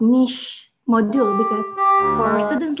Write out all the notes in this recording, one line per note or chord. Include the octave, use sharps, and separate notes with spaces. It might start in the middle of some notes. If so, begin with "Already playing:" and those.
G4
G4
D2
G#3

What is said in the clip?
niche module? Because for students